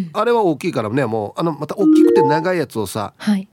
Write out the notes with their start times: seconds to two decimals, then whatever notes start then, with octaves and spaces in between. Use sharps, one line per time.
1.81 D#4
1.93 F4
2.04 A#4
2.16 A5